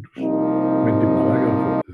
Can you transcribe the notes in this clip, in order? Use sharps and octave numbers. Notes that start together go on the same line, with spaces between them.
C2 C3 F3 A#3 D#4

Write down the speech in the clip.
τους με την παράγραφο